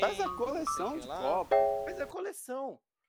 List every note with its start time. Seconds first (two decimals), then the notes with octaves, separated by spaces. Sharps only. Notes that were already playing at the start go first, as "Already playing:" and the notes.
Already playing: C5 F5
0.26 C#6 D#6
0.67 D6 E6
1.51 G#4 C#5 E5 G5